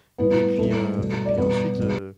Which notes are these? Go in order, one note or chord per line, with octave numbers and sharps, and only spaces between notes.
A2 G3 B3 B4
A2 G3 A3 A4
B2 G3
D5
B2 G3 B3 B4
B2 G3